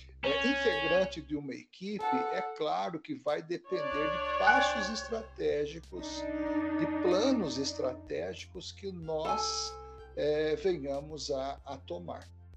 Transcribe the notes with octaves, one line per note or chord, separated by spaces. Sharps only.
C#4
A4 F#5
D4 C#5 D5
G5 G#5 C6 F#6
D4 D#4
A4 G#5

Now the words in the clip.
é, integrante de uma equipe, é claro que vai depender de passos estratégicos, de planos estratégicos que nós é, venhamos a, a tomar.